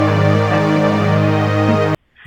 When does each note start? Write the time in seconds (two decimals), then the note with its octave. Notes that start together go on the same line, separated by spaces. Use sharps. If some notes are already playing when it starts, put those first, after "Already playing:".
Already playing: G#2 D#3 D5
1.00 D#5